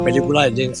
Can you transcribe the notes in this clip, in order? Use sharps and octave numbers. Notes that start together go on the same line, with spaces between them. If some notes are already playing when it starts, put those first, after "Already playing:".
Already playing: A#1 A#2 F3 G3
A#2 G3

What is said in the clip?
película de James